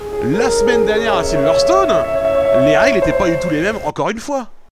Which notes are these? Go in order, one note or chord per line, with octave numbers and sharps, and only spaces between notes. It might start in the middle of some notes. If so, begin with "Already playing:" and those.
Already playing: G#4
G#4
A#4
A#4
G#4
A#4
C#5
E5
C#5
E5
C#5
E5
C#5
E5
C#5
E5
C#5
E5
C#5
E5
C#5
E5
C#5
C5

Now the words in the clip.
la semaine dernière à Silverstone, les règles n'étaient pas du tout les mêmes encore une fois.